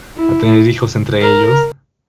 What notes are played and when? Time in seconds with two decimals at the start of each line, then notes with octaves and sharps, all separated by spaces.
0.17 E4
1.21 A#4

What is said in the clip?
a tener hijos entre ellos.